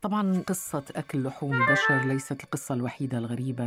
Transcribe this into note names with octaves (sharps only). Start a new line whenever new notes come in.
A#4
C5
D5
G4
A4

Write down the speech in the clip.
طبعا قصة أكل لحوم البشر ليست القصة الوحيدة الغريبة.